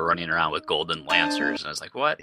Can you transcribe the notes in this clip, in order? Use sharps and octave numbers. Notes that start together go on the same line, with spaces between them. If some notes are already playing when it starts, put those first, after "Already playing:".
Already playing: D#4
D4 C5 D#5 A5 D#6
A#3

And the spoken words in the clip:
were running around with golden lancers, and I was like, "What?